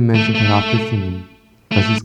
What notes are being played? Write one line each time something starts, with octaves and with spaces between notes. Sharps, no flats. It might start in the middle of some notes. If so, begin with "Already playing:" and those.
A3
A3
A3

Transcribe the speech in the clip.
Menschen verhaftet sind, das ist